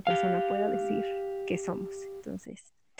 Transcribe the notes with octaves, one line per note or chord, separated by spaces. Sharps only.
G4 F5